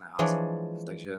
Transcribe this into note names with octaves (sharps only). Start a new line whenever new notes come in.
E3 F3 G#3 D4 C#5